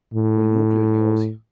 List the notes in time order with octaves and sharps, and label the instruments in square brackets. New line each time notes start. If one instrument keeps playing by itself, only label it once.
[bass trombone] A2